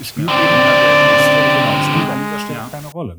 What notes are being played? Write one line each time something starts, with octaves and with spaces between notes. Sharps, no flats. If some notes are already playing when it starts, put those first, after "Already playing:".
D3 C4 D5
G#3